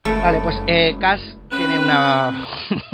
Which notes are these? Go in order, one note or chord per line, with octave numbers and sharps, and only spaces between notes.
F#1 C#2 A2 A3
C#3 C4 B4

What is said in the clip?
Vale, pues eh, Cash tiene una,